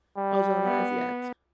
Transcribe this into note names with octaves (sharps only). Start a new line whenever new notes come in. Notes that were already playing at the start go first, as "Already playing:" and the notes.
G3
B3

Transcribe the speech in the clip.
آزار و اذیت.